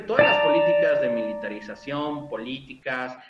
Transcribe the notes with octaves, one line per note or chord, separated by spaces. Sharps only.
D5 A5 A#5